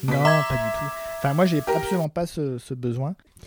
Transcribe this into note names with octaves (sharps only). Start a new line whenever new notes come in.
B2 B6
E5 A#5 C6 D6 G#6
G4 A#4 A#5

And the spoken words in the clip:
non pas du tout enfin moi j'ai absolument pas ce, ce besoin